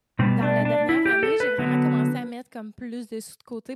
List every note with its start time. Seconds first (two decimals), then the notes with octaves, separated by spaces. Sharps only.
0.19 B2 G3 B3 C4
0.43 D4
0.65 D4
0.89 E4
1.06 G4
1.23 A4
1.40 B4
1.58 D3 F#3 B3